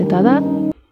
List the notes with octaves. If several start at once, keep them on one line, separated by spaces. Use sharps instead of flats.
G2 D#3 G3 G4 A#4
C#4
D#4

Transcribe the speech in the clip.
Eta da,